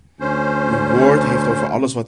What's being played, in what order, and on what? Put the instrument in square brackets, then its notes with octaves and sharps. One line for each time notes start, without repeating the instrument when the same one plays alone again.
[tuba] D2 [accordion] C#4 C5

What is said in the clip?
Uw woord heeft over alles wat